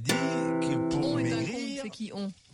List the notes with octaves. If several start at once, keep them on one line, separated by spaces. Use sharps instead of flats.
C3 E3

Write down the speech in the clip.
dit, que pour On est un con, maigrir, c'est qui on